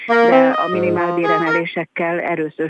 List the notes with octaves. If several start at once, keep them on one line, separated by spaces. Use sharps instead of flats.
A#3
C4
D#5
G#2
F3
G#4
A#4